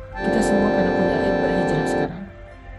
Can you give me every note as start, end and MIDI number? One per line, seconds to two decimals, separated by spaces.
0.15 2.04 41
0.15 2.04 46
0.15 2.04 50
0.15 2.04 55
0.15 2.04 79
0.15 2.04 81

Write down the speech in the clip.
kita semua karena punya aib berhijrah sekarang.